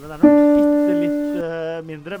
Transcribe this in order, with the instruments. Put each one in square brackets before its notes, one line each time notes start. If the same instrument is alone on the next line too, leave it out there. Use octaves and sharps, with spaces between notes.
[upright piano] D4